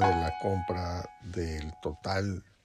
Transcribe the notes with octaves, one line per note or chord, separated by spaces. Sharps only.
F#5 G#5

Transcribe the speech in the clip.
de la compra del total